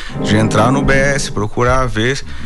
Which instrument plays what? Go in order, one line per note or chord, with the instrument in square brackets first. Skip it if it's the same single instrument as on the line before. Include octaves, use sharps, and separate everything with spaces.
[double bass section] D3 D#3 G3 G#3 C4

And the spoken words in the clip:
de entrar no BS, procurar ver